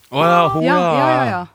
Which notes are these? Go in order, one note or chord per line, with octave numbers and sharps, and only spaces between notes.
G4